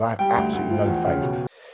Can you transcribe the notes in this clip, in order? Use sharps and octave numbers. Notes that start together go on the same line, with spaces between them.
G3 G5
D2
D2
F3
E2
C#3
B2